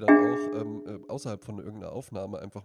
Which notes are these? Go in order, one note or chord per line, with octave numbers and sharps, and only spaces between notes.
D4 G#4 E5